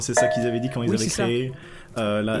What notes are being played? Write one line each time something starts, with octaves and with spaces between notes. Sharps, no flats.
D#5 F5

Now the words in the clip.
c'est ça qu'ils avaient dit quand ils avaient créé euh, la,